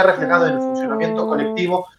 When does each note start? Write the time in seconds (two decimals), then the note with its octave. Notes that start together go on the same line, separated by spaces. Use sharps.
0.18 C4
0.89 A3